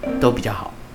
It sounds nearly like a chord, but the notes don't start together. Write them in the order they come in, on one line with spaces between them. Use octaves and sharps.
D5 C4 A#3 D4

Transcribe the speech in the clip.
都比较好，